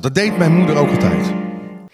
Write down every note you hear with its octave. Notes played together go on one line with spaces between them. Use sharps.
D#3 F3 F#3 G#3 D4 F4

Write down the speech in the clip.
Dat deed mijn moeder ook altijd.